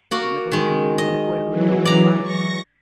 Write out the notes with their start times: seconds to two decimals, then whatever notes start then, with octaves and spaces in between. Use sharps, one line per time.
0.11 A#3 F#4 D5
0.52 D#3 G#3
0.98 D#5
1.49 E3 F#3
1.85 D5 A#5
2.23 C#6 A#6